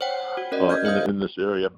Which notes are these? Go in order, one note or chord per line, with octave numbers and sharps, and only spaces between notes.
C5 C#5 F#5 G5
F#4
C#4 A#4 D5 D#5
F6 G6 G#6
C5 D#5 F5 D#6 G6